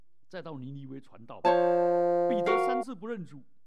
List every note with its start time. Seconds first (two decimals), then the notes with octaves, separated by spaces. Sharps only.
1.45 F3 C5 C#5 A5
2.46 F#4 A#4 F5